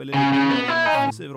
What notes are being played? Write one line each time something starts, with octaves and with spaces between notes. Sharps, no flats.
C#3 G#5
C#3
B3
E4
D#4 G#5
C#4